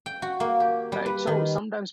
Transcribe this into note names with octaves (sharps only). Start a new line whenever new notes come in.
G5
F#4
A#3
G4
G3
B4
D#3